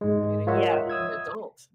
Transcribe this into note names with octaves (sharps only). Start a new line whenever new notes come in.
G#2 G#3
F4 A#4 C#5 D#5 E5 F#5
D#6 E6 G#6